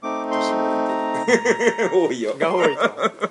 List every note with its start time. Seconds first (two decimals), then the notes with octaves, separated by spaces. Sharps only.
0.03 A3 C4 D#4 D6
0.31 C6
0.88 A#5
2.50 C6
2.59 A#5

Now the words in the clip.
都市部のインテリ。多いよ。が多いと。